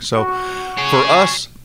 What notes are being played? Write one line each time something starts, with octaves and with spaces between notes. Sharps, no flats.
F#4
G#4 C#5 C#6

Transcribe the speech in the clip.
So, for us,